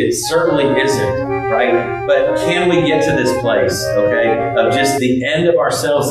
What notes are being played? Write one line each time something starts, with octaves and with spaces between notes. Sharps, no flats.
G#5
A#5
C#5 C6
D#4 A#5
G4 A#5
G4
C5
C#4
F5
G4 G5
G4
C5
F4
G4
G4
C5
D#4
G4 D#5
G4 F5
C5 A#5
G#5
C#4 G5
G#5
C#5
D#4
C5 A#5
G#5
C#4 C#5
G4
G4
C#5 D#5
D#4
G#4
C#4 G5
G4 F5
G4
C5 F5
D#4